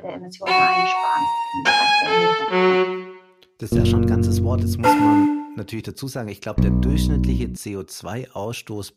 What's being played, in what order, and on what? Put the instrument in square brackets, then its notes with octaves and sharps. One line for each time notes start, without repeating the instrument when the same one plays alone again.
[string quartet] F#4
A#5
G#5
A4
F#3
[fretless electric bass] F#1 A#2
[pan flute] D4 [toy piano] B4 A5
[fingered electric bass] B1